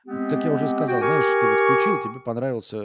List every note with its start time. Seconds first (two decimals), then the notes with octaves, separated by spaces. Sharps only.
0.06 G#3 B3 C4 G4
0.87 F#4 G5
1.01 G4 A#4 G#5 C#6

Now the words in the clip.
Как я уже сказал, знаешь, ты вот включил, тебе понравился